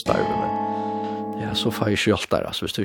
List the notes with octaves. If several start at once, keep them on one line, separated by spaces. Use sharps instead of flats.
G#2 A3 C#4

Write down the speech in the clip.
starve, men ja, så får jeg ikke alt der, altså, hvis du